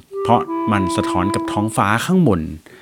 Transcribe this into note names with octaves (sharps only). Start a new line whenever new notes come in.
G4
E4